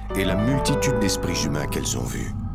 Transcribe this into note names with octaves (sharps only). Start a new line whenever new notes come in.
F#3 D5
E2 E5
D5
A3
A4
G3 B4
F#2
F#2
A2
A2
G3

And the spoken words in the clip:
et la multitude d'esprits humains qu'elles ont vus.